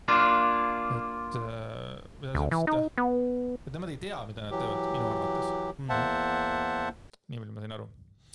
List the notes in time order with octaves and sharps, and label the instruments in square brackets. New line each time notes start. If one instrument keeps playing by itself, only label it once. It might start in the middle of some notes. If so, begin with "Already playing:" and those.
[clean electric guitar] A#3 D4 F4
[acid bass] D2
E3
D#4
B3
[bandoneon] E3 F#3 G4
E2 A#3 C5 E5 F#5 A5